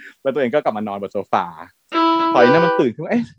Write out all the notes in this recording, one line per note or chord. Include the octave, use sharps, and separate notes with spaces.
E4
G4 B4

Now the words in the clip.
แล้วตัวเองก็กลับมานอนบนโซฟาพออีนั่นมันตื่นขึ้นมาเอ๊ะ